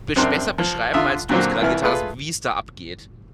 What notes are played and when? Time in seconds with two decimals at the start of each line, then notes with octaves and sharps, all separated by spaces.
0.16 F#2 C3 C4 D4 A#4 C6
0.58 F3
0.93 D3 F4 E5 D#6
1.29 A#2 D3 F#3 A#3 C4
1.61 C2 E3 E4 F6
1.82 A3 F4 G#4 B4